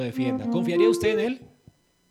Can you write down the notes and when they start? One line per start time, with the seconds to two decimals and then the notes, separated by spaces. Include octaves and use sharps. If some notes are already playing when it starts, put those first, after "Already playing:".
0.14 C4
0.43 A#3
0.73 F4
1.01 A4